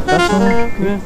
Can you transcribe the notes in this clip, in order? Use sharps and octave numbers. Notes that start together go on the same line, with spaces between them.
F#4
F4
G#3
A#3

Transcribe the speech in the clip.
caso. ¿Qué